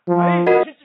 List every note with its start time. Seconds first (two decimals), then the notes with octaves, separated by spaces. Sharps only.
0.08 F3
0.46 F#4 A#4 D#5 F#5